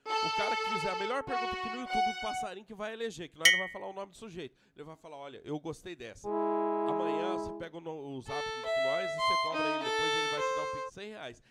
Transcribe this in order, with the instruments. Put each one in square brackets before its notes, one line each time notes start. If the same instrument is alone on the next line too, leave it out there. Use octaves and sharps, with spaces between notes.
[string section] A4
F#4
F#5
[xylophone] A#6 B6 C#7 F#7 G7
[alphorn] G#3 [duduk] E4
[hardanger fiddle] A4
E5
C6
D#4
A4
C5